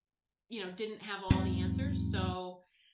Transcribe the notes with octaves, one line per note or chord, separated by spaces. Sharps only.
E2 G#2 F#3 C4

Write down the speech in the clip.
you know didn't have all the answers. So